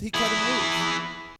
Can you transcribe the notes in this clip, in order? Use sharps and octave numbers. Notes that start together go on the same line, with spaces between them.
E4 G#4